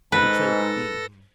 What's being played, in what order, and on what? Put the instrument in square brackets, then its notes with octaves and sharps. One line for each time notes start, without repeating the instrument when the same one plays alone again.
[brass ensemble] G#2 [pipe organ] A4 A6 A#6 [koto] B4